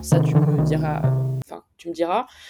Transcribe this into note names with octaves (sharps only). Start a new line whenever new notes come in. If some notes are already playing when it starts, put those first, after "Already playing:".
Already playing: D2
C3 D#3
D3 E3
C2 D#3
C3